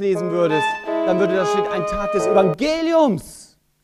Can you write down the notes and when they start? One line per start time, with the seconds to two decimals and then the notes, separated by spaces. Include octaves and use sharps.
0.15 G#3
0.51 A5
0.87 G#3 E4
1.40 G#4
1.71 D#5
2.19 A2